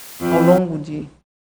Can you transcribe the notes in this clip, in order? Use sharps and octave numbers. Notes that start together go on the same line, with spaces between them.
F2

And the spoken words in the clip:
ao longo de,